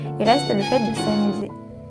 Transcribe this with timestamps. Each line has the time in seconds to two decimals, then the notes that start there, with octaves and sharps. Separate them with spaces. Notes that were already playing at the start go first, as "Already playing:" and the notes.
Already playing: F3 A#3 C#4 F4
0.25 C#3 F3 B3 F#5
0.60 G#5
0.96 D#3 G#3 C#4 F4 G#4 F#5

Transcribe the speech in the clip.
il reste le fait de s'amuser.